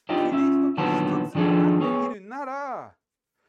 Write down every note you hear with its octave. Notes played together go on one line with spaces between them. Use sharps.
D4 D#4 F4 G4 D5 D#5
C#4 F4 E5
A#2 D3 D#3 F#3 B3 A5
D#3 F3 D4 G#4 A4
B3 G#4 C#5